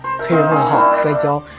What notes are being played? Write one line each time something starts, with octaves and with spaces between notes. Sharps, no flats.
C5
A#4 E5
C4 D#4 E5 F5
A#3 C#4 G#4
G3 D4 E4
D4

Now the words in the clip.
黑人问号摔跤，